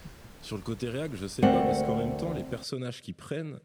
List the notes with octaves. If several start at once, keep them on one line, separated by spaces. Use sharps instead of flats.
D2 A3 A#3 C4 D5 F#5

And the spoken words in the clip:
sur le côté réac, je sais pas parce qu'en même temps, les personnages qu'ils prennent,